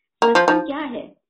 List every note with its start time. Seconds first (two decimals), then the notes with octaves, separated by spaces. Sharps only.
0.22 A#3
0.35 F3
0.48 F3